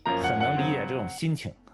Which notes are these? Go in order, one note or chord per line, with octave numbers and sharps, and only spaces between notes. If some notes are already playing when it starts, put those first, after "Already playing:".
F#2 F3 A#3 C#4 A#5
F#5
F#5
C#3 F#3 C4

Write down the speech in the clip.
很能理解这种心情，